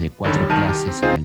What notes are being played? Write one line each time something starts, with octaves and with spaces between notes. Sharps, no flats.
G#1 D3 D#3 C#5 B5
G3
C2 D#3 A#4 A5 D#7
G4
C4
C4 D#4 F4 G#4 C5